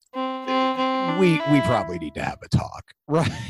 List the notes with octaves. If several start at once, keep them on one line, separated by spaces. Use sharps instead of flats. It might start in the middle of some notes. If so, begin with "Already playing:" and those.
C4
C4
C4
D4
E4